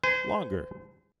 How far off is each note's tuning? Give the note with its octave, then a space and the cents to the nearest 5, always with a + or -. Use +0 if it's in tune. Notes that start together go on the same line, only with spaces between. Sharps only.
C5 -35 G#5 +0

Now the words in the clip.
longer.